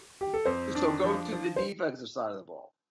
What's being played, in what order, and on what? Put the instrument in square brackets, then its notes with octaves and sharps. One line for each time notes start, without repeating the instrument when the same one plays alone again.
[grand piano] G4
A4
[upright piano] F2 [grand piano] C5
[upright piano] D4
F3
F3
[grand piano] C5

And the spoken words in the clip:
So go to the defensive side of the ball.